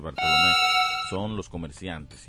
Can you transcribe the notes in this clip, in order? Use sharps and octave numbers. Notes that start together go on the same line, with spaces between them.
F#5 E6 F6